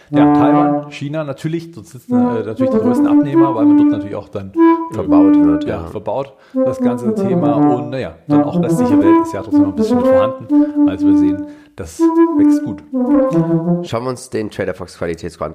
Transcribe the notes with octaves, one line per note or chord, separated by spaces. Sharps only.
D3
B3
C4
A3
B3
D4
D4
E4
D4
E4
D4
C4
B3
A3
G3
F3
D3
D3
D3
F3
E3
B3
D4
E4
D4
A3
B3
C4
D4
D4
D4
E4
E4
D4
C4
B3
D4
C4
E3
E3
F3